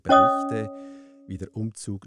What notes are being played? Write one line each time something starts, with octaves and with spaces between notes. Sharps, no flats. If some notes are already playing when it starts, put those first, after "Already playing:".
C#4 C#5 D#5 D#6